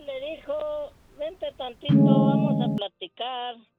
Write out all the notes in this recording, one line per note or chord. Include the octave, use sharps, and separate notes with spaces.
D3 E3 G#3 A3 C#4